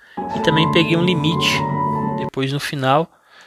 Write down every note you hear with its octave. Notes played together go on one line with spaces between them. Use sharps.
F#3 G#5
A3 A5
B5
D3 C6
A3
A3
D3
D3 B5
C6
F#3
B5
D3 A#5
F#3 B5
A3
A5
F#3